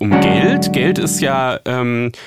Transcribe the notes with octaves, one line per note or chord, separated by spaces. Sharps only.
G#2 D3 F#3 C#4 D4 F#4